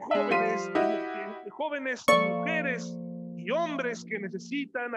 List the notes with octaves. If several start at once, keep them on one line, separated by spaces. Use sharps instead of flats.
G#3 D4 E5
F3 G3 F5 C6 B6 D#7
E4 F#4 G4 D#5
F3 A#3 A4 D5 C#6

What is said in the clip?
jóvenes y eh, jóvenes mujeres y hombres que necesitan